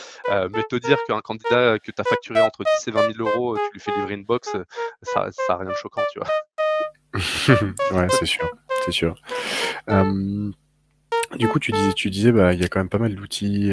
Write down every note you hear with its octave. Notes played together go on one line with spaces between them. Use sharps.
B4
A4
A#4
A#4
B4
E5
D#5
D5
C5
G#4
G#4
G#4
A#4
B4
C5
D5
D5
D#5
D#5
D5
C#5
C5
B4
C5
B4
A#4
A4
A#4
A4
A4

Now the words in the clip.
mais te dire qu'un candidat que tu as facturé entre 10 et 20 000 euros, tu lui fais livrer une box, ça n'a rien de choquant, tu vois. ouais, c'est sûr, c'est sûr. du coup, tu disais, tu disais, bah, il y a quand même pas mal d'outils